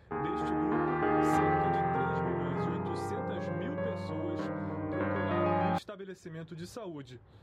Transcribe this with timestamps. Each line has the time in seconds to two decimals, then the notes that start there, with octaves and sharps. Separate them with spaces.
0.11 D#2 G#4
0.41 D#3
0.72 D#2 F4
0.88 G4
1.02 D#3 G#4
1.18 G4
1.29 G#4
1.33 F2 G4
1.64 C3 F3 G4
1.95 F2 A#4
2.25 C3 F3
2.56 G2 G#4
2.70 A#4
2.86 F3 G4
3.01 A#4
3.16 G2 C5
3.37 C#5
3.47 F3 C5
3.78 G2 C#5
4.09 D#3
4.39 G2 C5
4.70 D#3
4.92 C#5
5.00 G2 C5
5.16 C#5
5.31 F3 D#5
5.46 G#5
5.61 G5